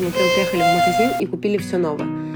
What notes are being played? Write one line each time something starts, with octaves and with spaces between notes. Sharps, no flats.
C5
F5